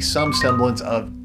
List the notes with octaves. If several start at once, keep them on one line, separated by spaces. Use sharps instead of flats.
C#7
D6
C6
A#6
D#6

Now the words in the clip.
some semblance of